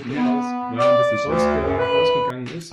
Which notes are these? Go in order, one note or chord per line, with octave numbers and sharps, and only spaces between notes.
B3
D5
D2
F#2
B4